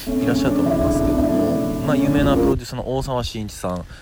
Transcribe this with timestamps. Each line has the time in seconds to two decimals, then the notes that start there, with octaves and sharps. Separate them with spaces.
0.07 A3 C#4
0.26 C#3 C#4
0.46 C#3 D4
0.65 C#3 E4
0.81 A3 D4
0.95 D4
1.06 C#3 D4
1.18 E4
1.24 A3 D4
1.45 C#3
1.65 C#3
1.84 A3 C#4
2.04 C#3 D4
2.23 C#2 F4
2.36 A#4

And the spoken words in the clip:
いらっしゃると思いますけども、まあ、有名なプロデューサーの大沢慎一さん